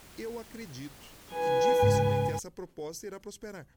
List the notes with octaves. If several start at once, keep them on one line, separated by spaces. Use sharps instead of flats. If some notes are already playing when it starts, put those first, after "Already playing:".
B4 G#5
G#2 C#3